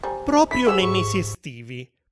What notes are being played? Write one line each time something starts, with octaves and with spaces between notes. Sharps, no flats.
G3 C5 G#5 A#5
E4 B5 B6
G3 G#3 F#4 G4 C5 E6
G#2 C#6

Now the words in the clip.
proprio nei mesi estivi,